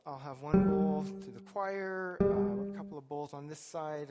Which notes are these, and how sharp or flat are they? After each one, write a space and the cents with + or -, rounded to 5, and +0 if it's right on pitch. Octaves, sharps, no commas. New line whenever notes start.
G3 -15
G3 +30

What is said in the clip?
I'll have one bowl to the choir, uh, a couple of bowls on this side,